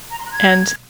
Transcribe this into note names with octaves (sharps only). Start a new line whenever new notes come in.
A#5
C6
F#6
G#6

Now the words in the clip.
And